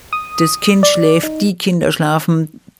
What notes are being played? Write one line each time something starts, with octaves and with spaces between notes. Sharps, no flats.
D#6
D5
D#4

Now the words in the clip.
das Kind schläft, die Kinder schlafen,